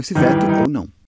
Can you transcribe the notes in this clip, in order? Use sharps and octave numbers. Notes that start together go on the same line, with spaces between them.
G2 D#3 E3 G3 D#4
D#4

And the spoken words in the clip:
esse veto ou não.